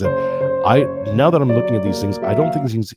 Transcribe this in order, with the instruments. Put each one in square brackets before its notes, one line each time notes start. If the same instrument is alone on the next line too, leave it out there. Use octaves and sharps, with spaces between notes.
[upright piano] F#1 C5
F#1 C5
F#1 C#5
F#1
F#3 D5
A#3
F#3 E5
F5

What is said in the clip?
that I now that I'm looking at these things, I don't think these